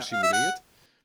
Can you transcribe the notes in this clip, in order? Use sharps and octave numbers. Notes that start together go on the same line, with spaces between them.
F5
E5
F#5